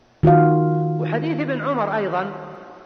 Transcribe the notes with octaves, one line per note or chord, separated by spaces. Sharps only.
D#3 F4 F#4 F5